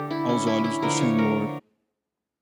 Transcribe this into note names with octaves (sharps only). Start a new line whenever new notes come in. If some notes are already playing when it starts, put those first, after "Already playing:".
Already playing: D3 A3 G4 A4
E4
C#4
E4
E4
D3 F3 A3 A#4
C#5
A#4